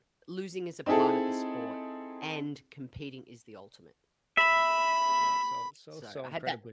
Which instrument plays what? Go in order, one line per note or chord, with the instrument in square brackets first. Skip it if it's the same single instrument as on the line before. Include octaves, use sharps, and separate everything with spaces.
[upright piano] C4 D#4 E4 G#4 A4
[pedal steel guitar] E5 [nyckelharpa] B5